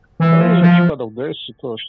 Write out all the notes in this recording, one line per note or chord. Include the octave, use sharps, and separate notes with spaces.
E3
F3
F3